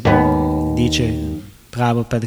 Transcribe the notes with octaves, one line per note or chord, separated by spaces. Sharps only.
D#2 B3